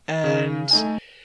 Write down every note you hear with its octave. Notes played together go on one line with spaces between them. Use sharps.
C#3
A3 D#4 G#5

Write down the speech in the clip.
and